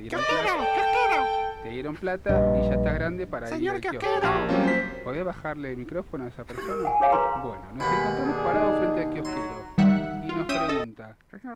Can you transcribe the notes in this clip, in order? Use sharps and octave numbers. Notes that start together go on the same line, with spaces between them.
D5 D#5
A4 G5
A#1 G2 D#5
G4 C#5
A#1 G4 A5 G#6
A#4
F#3 G3 A#3 C4 C#4 F4
C5 B6
G4
A#4
F#5 G#5
D4 G#4 C#5 F5
G#4 B4 A#5 C6
D#2 B2 G#3 G#5 B5
D4 G#4
D#4
F#3 C6
D#3 G3 E5 F#5
F4
C#4 E5 G5 D#6
A4 D#5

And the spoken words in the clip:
dieron plata. quiero! Te dieron plata y ya estás grande para ir al kiosco. ¿Podés bajarle el micrófono a esa persona? bueno, nos encontramos parados frente al kiosquero y nos pregunta,